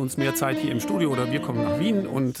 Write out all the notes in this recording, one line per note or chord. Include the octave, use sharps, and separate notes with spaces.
A#2 F3 E4
D#4
D4
D#4
D4